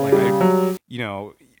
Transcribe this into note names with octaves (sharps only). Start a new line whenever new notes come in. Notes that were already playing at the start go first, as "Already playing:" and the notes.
Already playing: C#3
G3
F#3